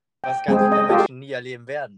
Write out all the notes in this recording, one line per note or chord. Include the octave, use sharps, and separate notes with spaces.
G5
G#3 C4 G#4
D#5
F4 G4 A4 D#5